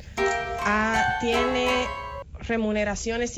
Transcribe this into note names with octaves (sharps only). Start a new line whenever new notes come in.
G4 A#4 E5 F5
C5 C#6
F#5 G5 A5
G#4 E5 B5 C#6
C5 C#5 B5